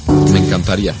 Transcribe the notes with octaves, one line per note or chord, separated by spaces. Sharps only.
G2 D3 F#3